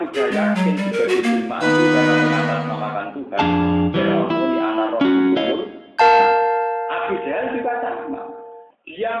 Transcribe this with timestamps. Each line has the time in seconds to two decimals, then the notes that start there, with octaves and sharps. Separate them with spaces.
0.15 G#4
0.32 G#3
0.55 F#3
0.77 G3
0.93 A#4
1.08 F#4
1.23 A#3
1.60 D#3 A#3 B3 D#4 B4
3.39 F2 D4 G#4 F5 A5
3.94 E3 G3
4.30 E4
5.01 C#4 F#4
5.36 E4 C#5 D#5 F5
5.99 A#4 F5 A5 G6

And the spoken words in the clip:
sudah yakin sebagai jilmaan Tuhan atau namakan Tuhan, Fir'aun muni anak roh dukumul. Abu Jahal juga sama dia